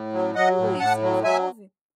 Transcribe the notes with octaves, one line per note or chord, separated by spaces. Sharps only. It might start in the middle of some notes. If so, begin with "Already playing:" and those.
Already playing: A2
F#3
F#3 D#5 F#5
A2
A2 F#5 A5
F#3
F#3 E5 G#5